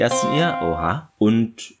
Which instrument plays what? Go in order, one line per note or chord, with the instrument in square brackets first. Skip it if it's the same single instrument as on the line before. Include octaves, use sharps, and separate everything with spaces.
[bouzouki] C4 [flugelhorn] F5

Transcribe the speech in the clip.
Ärztin ihr. Oha. Und